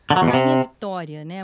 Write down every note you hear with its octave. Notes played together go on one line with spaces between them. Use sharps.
D3
F#3
E2
B2
C3